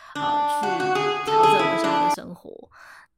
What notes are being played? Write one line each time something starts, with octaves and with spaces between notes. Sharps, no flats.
D4
F#4
F#4
G#4
A4
G#4
E4
D4